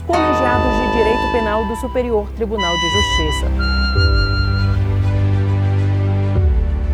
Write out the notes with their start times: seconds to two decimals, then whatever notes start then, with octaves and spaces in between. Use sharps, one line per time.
0.13 G#1 D#4 F#4 D#5 A5 B5
2.57 B5
3.59 F6